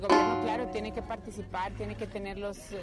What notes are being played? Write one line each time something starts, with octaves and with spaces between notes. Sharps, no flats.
F#3 D#4 F4 F#4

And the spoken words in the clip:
gobierno, claro, tiene que participar, tiene que tenerlos,